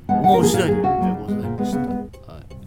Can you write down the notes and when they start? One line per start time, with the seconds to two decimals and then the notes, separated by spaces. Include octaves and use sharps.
0.09 F3 G#3 B3 F#5
0.23 A#2 F#5
0.34 A#4
0.38 F3 A#3 G#4
0.53 A#2 F4
0.68 F#3 A#3 G#4
0.83 C#3 F#4
0.98 F#3 A#3
1.13 C#3
1.28 G#3 B3
1.43 A#2
1.58 G#3 B3
1.72 C#3 B3
1.88 G#3 B3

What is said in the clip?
思う次第でございました。はい。